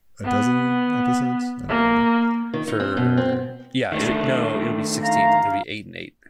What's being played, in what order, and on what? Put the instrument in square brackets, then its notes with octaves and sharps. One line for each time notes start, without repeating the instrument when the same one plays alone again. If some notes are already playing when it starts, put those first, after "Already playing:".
[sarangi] B3
A#3
[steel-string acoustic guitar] D#3
D#4
C4
B2
C4
[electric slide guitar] D#3 A3 D4
[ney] F5 [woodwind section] A#5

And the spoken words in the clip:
a dozen episodes? I don't remember. For yeah, it, no, it'll be sixteen. It'll be eight and eight.